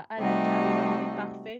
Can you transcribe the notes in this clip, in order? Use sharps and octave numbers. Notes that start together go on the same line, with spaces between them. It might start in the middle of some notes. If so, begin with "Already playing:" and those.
C3 G3 A3 D#4 F#4